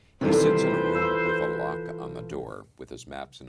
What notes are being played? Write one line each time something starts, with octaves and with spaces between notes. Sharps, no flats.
C3 D#3 E3 G3 F4 A4 B4 C5
E6